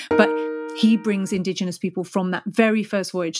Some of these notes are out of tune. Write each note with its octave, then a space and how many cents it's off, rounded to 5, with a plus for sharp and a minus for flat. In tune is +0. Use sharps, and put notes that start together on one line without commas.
D#4 -5 A#4 +0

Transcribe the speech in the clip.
But he brings indigenous people from that very first voyage.